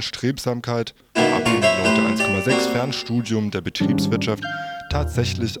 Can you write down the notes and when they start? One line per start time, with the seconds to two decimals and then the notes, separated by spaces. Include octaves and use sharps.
1.16 F#2 B2 D#3 A#3 B3 E4
1.46 A#1 F4 F5 A#5 C#6
1.62 E4 C5 C#5 E5
1.84 A2 G4 B4 C5
2.20 G4 D5
2.49 G3 A#3 C4 F#4
3.80 G#2 D#3 F3 G3 C#4 D4
4.42 F5 F6 G6
4.91 D#2 A#2
5.15 F#2 B2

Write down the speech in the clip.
Strebsamkeit, Abi mit Note 1,6 Fernstudium der Betriebswirtschaft, tatsächlich